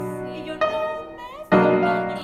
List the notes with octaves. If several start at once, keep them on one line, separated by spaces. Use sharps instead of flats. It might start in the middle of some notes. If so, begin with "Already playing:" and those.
Already playing: B2 F#3 D4
D#5
B2 F#3 A#3 D4 D#5
F5